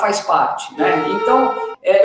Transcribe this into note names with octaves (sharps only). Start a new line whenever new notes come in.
A4 A#4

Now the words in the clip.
faz parte. Né? Então, é,